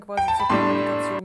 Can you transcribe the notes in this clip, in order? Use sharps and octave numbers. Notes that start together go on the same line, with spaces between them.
G5
A5
B5
A2 G3 D4 C6